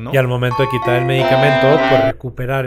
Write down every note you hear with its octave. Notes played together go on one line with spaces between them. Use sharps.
A5 C#6
F4 F5
C3 B3 C4 C5 E5 A#5
C3 C#4 E5 B6